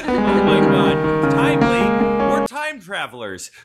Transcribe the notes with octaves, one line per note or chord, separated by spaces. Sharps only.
B3
G#3
G3
G3
D#3
C#3
D#3
D#3
C#3
D#3
A#3
G#3
A#3
C#4